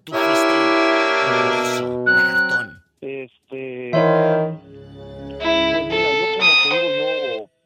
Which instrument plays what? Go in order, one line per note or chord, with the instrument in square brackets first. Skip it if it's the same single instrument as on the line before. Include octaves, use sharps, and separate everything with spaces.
[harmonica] A#3 D4 E5 [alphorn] E4 [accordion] G4 C#5
[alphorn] B2
[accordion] F#3 C4 [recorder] F#6
[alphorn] D#3 [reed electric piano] E3 [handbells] E4 C#5 E5 [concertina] F4 C5
[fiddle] E4
A4
D#6
C5